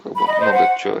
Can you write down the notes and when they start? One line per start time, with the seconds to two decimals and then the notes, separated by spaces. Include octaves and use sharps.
0.16 B5
0.28 D#5
0.40 C5
0.52 F#5